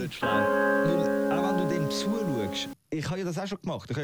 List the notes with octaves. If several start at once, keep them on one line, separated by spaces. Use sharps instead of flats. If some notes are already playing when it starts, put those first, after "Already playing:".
G#3 C#4 C5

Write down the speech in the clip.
nicht schlau. Weil, auch wenn du dem zuschaust, ich habe ja das auch schon gemacht, ich habe